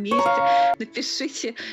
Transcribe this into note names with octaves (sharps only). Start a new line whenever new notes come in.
C#5
A#5
F5